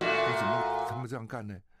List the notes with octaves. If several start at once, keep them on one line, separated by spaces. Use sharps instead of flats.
A#2 A3 F#4